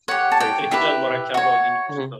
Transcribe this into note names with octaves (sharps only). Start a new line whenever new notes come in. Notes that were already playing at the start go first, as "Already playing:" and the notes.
G4 C#5 F#5
A5
G5
E4 G4 B4 E5
F#4 C#5